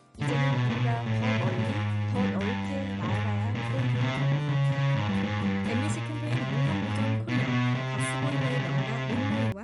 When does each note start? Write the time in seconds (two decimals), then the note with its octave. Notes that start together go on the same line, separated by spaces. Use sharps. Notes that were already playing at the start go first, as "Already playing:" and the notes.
0.21 D3
0.28 C#3
0.52 B2
0.70 A#2
0.75 B2
0.91 A#2
1.06 A2
1.21 A2
1.37 B2
1.47 A#2
1.58 A2
1.68 G#2
2.15 G2
2.40 G2
3.03 A2
3.08 G#2
3.55 A#2
3.70 A#2
3.78 B2
3.95 B2
4.01 C3
4.18 C#3
4.33 D3
4.49 C#3
4.72 C#3
4.95 G#2
5.09 G2
5.23 G#2
5.42 G2
5.65 G#2
5.89 A#2
6.27 B2
6.35 C3
6.50 C#3
6.66 G2
6.82 G#2
6.97 A2
7.28 B2
7.38 C3
7.47 B2
7.75 C3
7.98 C3
8.22 C3
8.31 C#3
8.41 C3
8.50 C#3
8.60 C3
8.69 C#3
8.78 C3
9.10 G2
9.15 G#2
9.31 A2